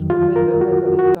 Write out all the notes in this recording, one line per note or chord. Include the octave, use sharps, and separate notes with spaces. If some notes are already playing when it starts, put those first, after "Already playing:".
Already playing: F2 D#3 F#3
F4
A#4
F#4
F#4